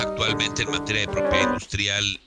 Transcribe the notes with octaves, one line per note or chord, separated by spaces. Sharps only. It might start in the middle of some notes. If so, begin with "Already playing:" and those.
Already playing: G3 D#4
D3
D3
G3
D4
C#4
C4
B3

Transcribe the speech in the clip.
actualmente en materia de propiedad industrial